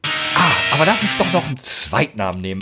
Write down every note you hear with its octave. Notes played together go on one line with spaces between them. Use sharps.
D3 D#4
A#4 E5
C3